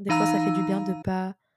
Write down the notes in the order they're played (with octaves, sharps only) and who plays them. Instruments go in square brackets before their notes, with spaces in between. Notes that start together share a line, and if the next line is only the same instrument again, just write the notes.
[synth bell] E3 D#4 F5 A#5 E6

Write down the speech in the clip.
Des fois, ça fait du bien de pas